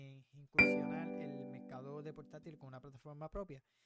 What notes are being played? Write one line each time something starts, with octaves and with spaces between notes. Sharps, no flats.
G3 B3 D4 D7